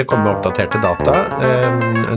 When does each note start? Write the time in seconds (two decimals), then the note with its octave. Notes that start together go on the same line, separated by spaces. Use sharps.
0.11 D#3
0.32 G2
0.50 B3
0.71 C#4
0.85 A5
1.00 D2
1.14 A4
1.31 C#3
1.44 A3
1.63 C4
1.81 C5
1.95 C#5